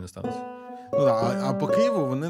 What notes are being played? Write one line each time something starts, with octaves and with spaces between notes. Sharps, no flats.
B3
C#5
G3
C#5